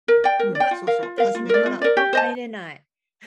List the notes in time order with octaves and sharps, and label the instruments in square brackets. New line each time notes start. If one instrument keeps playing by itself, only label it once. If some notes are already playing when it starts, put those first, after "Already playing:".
[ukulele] A#4
D5 G5
A#4
D5
G5
F4
A#4 F5
F4
A#4 F5
F4
A#4 D5
F4
A#4 D5
G4
C5 D#5 A5